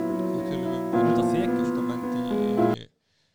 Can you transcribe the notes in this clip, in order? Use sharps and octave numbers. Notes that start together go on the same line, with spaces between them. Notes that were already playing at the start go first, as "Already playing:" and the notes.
Already playing: A#2 F#3 B3 E4
F#3
F#3
E4
A#2 B3
F3
B3
B3
B3
G#3
A#2 E4